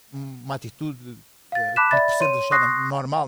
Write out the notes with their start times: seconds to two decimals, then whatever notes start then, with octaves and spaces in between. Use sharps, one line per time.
1.52 F5 A6
1.76 A5 B5 D6 F#6 B6 E7
1.91 D5 E5 B5 A6
2.20 C#5 C6 D#7
2.51 C6 C#6 D#6 F#6 A#6 C7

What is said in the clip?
uma atitude eh, que possamos achar normal